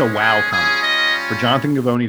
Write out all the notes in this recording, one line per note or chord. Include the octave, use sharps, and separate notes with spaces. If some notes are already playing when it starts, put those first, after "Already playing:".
Already playing: G#3 C#4
G#4
G3 C#4 F4 G#4
D#5